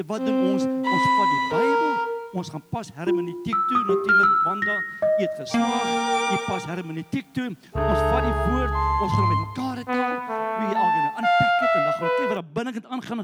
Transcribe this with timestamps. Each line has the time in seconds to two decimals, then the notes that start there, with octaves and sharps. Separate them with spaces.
0.17 C4
0.86 B5
1.53 A#4
3.07 F4
3.53 E6
3.75 D#6
3.89 G4
4.09 F6
4.23 E6
4.62 A#6
5.02 D#5
5.54 A#3 A#4 G5 D6
7.75 C#2 G3 A3 D4 G#4 A#5
8.71 A5 C6
9.12 G#2 C6
9.88 B3
10.29 A3
10.75 A5
11.24 F5
11.61 E5
12.03 B4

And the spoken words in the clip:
Wat doen ons? Ons vat die Bybel Ons gaan pas hermeneutiek toe natuurlik Wanda eet geslaag. Jy pas hermeneutiek toe. Ons vat die woord, ons gaan met mekaar taal. We are going to unpack it en dan gaan ons kyk wat daar binnekant aangaan